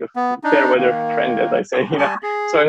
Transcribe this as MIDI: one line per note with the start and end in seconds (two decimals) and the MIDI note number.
0.16 0.34 59
0.44 0.73 62
0.44 0.73 63
0.77 1.59 51
0.77 1.59 58
1.98 2.14 55
1.98 2.14 80
1.98 2.14 81
2.23 2.63 68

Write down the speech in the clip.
a fair weather friend, as I say. You know, so in